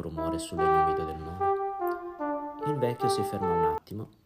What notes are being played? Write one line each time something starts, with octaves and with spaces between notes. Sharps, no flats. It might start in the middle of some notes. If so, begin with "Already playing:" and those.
E4
G4
G4
F4
D4
A4
G4
A4